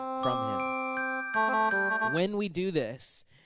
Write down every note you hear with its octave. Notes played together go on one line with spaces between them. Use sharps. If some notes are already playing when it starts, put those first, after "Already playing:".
Already playing: C4
D6
D7
G6
A3 G6
C4
A3
G3 G6
A3
A3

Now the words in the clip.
from him? When we do this,